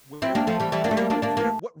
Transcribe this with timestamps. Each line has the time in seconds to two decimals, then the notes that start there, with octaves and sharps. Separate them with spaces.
0.22 C4 E4
0.35 A#3 D4
0.47 F3 A3
0.60 E3 G3
0.72 E3 G3
0.84 A#3 D4
0.91 A3
0.97 G3 A#3
1.10 A#3 D4
1.22 A#3 D4
1.37 A#3